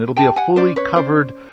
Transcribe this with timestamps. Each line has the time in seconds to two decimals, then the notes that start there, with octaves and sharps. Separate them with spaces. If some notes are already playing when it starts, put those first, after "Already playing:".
0.16 G4 G5 A5
0.36 F#5 G#5
0.56 C#4 C5 D5
0.76 B4 C#5
0.96 C#4 C5 D5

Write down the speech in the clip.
It'll be a fully covered